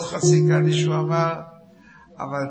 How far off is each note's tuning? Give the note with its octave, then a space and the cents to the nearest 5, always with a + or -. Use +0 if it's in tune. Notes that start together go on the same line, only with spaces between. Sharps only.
D#3 -20 F4 +40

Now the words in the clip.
חצי קדיש הוא אמר, אבל